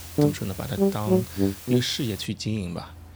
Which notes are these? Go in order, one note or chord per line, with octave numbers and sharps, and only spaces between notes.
D3
G3
F#3
G2
B2